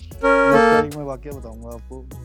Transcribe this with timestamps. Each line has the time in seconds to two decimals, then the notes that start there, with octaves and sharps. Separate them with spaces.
0.23 C#4 A#4
0.52 A#3 A4